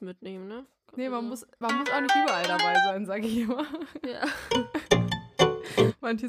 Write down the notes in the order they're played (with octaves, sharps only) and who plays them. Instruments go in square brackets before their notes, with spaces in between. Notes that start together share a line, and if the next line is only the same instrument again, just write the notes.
[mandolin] C#4
B3
G4
C#5
D#4
G#4
G5
[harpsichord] A#4 B4
A#1 C4 G#4 D5 D6
A5
C4 D4 F#4 A4 B4
G2 A#2 A3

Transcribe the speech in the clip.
mitnehmen, ne? nee, man Also, muss, man muss auch nicht überall dabei sein, sage ich immer. Ja. Manche